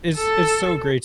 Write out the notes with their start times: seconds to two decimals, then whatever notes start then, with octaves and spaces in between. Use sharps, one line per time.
0.17 A4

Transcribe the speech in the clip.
it's it's so great